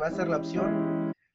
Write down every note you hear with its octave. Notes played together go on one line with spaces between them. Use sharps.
E3 G#3 C#4 E4 G4
E3 G#3 C#4 E4 G4